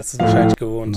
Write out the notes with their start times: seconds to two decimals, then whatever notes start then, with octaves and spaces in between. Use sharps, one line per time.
0.20 A2 F3 F5